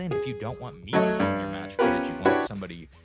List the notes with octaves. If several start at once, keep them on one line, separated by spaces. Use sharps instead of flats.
G#4
F#3 A3 A4 C#5 D#5
G2 D5
B3 C#4 F4 G4 A#4 B4
D4 E4 F#4 G4 B4 C#5